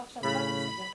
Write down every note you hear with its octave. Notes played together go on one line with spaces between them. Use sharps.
A2 C#3 B5